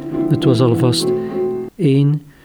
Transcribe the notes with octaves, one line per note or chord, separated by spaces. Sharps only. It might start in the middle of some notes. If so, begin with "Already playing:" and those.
Already playing: D3 F3 C4 E4
D3 F3 C4 E4
E3 B3 E4
E3 B3 E4
B2 A3 C4
B2 A3 C4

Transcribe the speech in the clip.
Het was alvast een